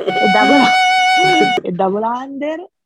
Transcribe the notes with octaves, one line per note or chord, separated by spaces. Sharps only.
F#5